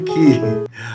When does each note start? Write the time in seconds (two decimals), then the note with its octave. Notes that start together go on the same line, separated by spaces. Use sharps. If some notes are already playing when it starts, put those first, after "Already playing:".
Already playing: F#4
0.09 G#4
0.26 E4
0.42 A3 G#4